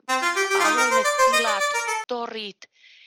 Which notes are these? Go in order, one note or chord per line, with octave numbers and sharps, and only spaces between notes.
C4
F4
G4
G4
F4
D#4
A#4
C5
D5
C5
D#5
D5
D5
A#4
A4